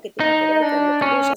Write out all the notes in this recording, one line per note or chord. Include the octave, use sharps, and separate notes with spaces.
D#4
D4
C#4